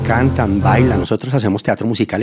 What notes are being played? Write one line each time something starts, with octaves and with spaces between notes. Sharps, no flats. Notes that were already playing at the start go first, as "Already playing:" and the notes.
Already playing: F1 F2 C3
F1 F2 C3